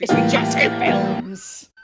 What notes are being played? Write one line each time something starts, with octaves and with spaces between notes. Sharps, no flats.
A2 E3 G3 A#3 F4
A2 E3 G3 A#3 F4